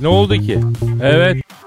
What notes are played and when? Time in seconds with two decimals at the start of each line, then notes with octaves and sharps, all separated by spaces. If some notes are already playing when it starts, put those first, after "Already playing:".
0.11 G2
0.31 G#2
0.56 A#2
0.82 A#2
1.08 C3